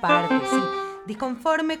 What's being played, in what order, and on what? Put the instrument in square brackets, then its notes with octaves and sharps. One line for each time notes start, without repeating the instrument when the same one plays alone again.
[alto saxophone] D4 [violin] A4
[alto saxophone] C4
[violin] G4
[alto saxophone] C4